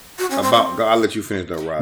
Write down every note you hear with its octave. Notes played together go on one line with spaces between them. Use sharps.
F#4
C#4
C4
C4